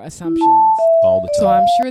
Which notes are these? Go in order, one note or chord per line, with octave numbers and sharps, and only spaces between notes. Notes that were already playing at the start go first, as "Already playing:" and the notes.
E4
A5
E5
D5
F5